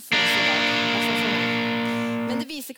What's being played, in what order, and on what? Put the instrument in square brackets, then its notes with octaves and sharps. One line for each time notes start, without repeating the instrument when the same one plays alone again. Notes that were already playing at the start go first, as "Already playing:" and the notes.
[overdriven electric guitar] A#3 D4